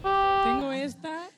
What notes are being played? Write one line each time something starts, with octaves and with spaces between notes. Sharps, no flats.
G4